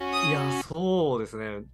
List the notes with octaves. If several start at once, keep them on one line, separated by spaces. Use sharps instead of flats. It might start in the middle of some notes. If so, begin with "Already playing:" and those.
Already playing: C#4 F#4
D#6